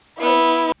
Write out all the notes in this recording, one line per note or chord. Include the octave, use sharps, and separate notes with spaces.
B3 E4